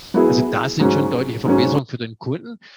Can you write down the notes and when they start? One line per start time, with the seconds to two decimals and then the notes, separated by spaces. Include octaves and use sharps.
0.14 F#3 B3 E4 G#4
0.79 G#2 F#3 C#4
1.45 G#2 F#3 C#4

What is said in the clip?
Also da sind schon deutliche Verbesserungen für den Kunden.